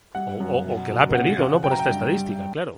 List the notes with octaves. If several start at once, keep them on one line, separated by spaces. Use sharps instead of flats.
G3 F#5
F#2
B2
B2
C#3 F#5
C#3
F#3 G5
A#5
G5
G2
G3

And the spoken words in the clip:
O, que la ha perdido, ¿no? Por esta estadística, claro.